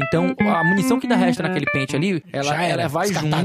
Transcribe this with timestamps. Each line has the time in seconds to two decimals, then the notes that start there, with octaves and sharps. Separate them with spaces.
0.01 E5
0.15 C4
0.40 G#3
0.55 A5
0.78 C4
1.03 B3
1.37 F#3
1.67 D5
1.89 D3